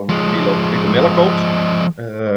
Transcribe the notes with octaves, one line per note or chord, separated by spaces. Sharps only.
F3 G#3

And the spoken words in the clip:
een biologisch liter melk koopt. Uh,